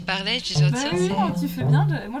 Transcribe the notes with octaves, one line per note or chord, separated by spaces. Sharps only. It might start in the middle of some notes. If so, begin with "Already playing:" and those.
Already playing: F3
D3
F3
G3
F3
C3
D3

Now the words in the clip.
parlais. Je disais, bah oui, non, tu fais bien. Moi,